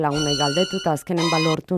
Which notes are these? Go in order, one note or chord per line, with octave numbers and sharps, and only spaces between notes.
F6 F#6
B5 C6 D#6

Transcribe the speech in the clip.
lagunai galdetu, eta azkenen balortu